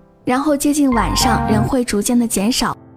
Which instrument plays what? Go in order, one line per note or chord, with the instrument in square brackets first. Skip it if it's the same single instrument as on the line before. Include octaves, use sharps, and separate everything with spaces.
[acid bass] F#1 [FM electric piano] A#5 C6
[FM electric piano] C#2 G5 [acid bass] A#3
[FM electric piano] F#2 C3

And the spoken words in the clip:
然后接近晚上，人会逐渐的减少，